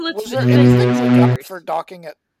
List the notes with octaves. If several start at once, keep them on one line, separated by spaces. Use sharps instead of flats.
B2